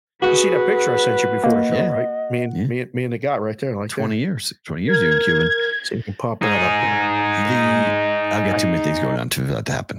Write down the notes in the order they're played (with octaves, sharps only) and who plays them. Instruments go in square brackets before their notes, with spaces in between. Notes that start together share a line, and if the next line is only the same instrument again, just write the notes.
[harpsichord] F#4 [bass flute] G#4 [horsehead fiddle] B4
[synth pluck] A#3 [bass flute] D#5
[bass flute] A#4 [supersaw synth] G#6
[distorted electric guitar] D#4 G#4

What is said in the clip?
You see that picture I sent you before the show, Yeah. right? Me and Yeah. me and me and the guy right there, like 20 years. 20 years you and Cuban. That. See you can pop that up here. Show The people. I've got too many things going on for that uh, to happen.